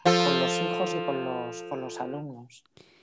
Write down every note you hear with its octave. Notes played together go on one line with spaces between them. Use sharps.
F3 F4 A4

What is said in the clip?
con los hijos y con los, con los alumnos.